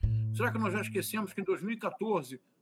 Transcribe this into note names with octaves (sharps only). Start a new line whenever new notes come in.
A2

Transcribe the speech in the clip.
Será que nós já esquecemos que em 2014